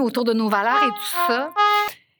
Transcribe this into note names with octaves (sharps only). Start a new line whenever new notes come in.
G#4
F4
G#4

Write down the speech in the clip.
autour de nos valeurs et tout ça,